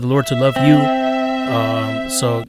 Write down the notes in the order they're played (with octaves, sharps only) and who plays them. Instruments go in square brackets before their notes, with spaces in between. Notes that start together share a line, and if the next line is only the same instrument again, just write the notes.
[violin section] E5
[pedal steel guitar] C4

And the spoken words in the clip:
the Lord to love you. Um, so